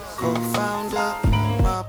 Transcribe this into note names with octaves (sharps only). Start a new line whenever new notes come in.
A#2
A5
F5 A5 A#5 D#6 F6
D2 A#5 B5 D7 F#7
A#3